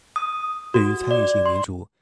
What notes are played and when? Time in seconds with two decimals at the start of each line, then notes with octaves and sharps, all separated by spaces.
0.16 D#6
0.74 F#4
1.11 D5
1.46 C6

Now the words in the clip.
对于参与性民主。